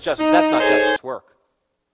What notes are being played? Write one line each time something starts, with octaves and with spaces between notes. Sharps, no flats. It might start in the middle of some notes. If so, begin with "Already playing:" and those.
D#4
G#4 A4 C5 C#5 G#5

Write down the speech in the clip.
justice, but that's not justice work.